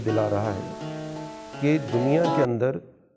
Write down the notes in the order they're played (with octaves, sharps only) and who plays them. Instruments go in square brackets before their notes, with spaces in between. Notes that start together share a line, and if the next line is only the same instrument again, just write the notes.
[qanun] D#3 D#4 F#4
A3
D#3
A3
C#3
F#3 A3
C#3 C#4 E4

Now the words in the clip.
دلا رہا ہے کہ دنیا کے اندر